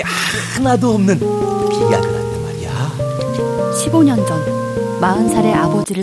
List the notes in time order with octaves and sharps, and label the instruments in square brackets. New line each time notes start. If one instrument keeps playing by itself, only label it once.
[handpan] F3
A#2
A#2
A#3
G#3 G#4
G4
G#3
G#4
A#2 A#4
A#2
D#3
C3
C3 D5
C5
A#3
A#4
G3 D5
A#2
A#2 C5
A#3 C5
G#3 A#4
G#3
F4
D#4
D#3 F4
D#4
D#3